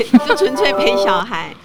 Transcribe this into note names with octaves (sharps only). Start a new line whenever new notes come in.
D4 D6
D4
G3
G3 E6
G3
D6